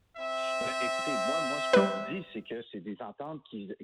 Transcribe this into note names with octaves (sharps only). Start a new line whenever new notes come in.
C4 E5
G3 B4